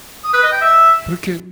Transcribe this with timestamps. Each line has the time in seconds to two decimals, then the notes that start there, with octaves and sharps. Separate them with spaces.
0.24 D#6
0.33 B4
0.43 D#5
0.52 G5
0.62 E5